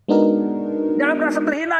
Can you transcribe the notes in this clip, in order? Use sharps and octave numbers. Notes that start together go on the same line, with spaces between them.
G#3 B3 D4 D#4 F#4 A#4